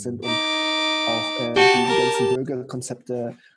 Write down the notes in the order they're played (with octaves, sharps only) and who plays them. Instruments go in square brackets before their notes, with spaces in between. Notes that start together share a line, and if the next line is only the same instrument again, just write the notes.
[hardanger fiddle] D#4 D6
[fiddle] F#4 [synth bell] G4 [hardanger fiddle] A5
[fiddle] A#4